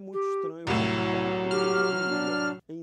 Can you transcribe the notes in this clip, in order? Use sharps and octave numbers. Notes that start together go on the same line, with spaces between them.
G4
C2 A2 F#3 E4
G4 F6
D4